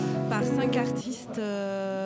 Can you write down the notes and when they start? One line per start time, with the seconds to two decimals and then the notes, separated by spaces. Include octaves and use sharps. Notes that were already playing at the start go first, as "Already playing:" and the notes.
Already playing: C#3 E3 G#3 F#4
0.15 E4
0.41 B3
0.50 C#4
0.62 B3
0.74 B3